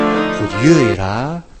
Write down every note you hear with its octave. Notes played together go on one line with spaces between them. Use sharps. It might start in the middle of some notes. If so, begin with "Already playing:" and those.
Already playing: D3 F3 A3 D4
D#4
F3 F4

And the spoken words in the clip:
hogy jöjj rá,